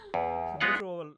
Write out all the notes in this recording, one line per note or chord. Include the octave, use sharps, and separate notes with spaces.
E2
G#3 B3 F4 F#5